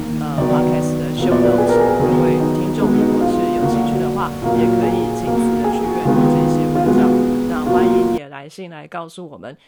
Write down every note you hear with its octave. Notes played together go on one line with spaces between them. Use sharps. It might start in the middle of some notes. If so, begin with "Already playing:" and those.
Already playing: D#3 A#3
D#3 F#3 B3 D5
A#2 F#3 B3
D5
B4
G#4
A#4
G#4
D#3 F#3 B3 G#4
D#4
B2 G#3 B3 D#4
D#4
F4
D3 F#3 A#3 F#4
A#2 F#3 A#3
G#4
B2 A#3
G#4
F#4
D#3 G#3 B3 F4
F4
B2 G#3 B3 F#4
B2 F#3 A#3 F4